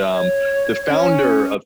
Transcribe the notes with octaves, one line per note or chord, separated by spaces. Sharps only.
C#5
C#4 G#5